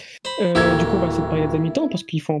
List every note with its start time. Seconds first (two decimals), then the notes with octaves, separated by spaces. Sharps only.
0.25 C5 B5
0.55 D1 A#3 E4 G4 A4 G#6